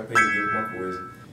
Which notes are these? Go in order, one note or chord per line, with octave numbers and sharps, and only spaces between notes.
E6 G6 G#6 B6 C#7